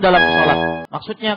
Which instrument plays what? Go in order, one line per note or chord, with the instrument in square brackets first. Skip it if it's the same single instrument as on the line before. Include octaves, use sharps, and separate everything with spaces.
[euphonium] E2 [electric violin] G#5 G#6